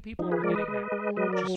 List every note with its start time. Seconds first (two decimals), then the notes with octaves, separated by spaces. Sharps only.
0.19 F3 D#4
0.32 G#4 B4
0.43 G#3 A#4 D5
0.56 B4 D#5
0.68 G#3
0.92 G#3
1.17 F#3 B4 D#5
1.33 A#4 D5